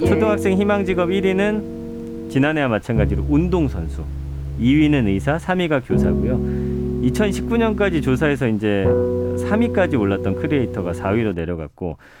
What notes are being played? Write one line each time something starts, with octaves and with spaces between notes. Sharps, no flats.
F#2 E3 A#3 E4 A#4
C#2 C#3 E3
C#2 C#3 G#3 B3 F#4
F#2 E3 B3 F#4 B4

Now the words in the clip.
예. 초등학생 희망 직업 1위는 지난해와 마찬가지로 운동선수, 2위는 의사, 3위가 교사고요. 2019년까지 조사해서 이제 3위까지 올랐던 크리에이터가 4위로 내려갔고